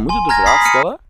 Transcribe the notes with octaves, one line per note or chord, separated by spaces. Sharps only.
G#5 C6
A#5 F6 G#6 A#6
B5 D#6 G#6 B6 C7
F6 C#7 D#7